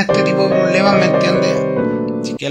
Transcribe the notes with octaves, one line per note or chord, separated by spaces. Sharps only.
C3 D#3 G3 C5 D5
C#5 D#5
D5
C3 D#3 G3 C#5 D#5
C5 D5
B4 C#5
C5
A#2 F#3 A3 D4 B4